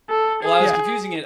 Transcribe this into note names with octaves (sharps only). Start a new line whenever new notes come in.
A4
G#4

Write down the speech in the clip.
Well, I was Yeah. confusing it.